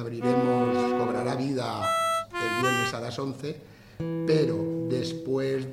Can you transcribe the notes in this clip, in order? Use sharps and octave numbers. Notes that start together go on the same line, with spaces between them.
B3 F#4
E5
F4
G4
E3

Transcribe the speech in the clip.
abriremos, cobrará vida el viernes a las 11, pero después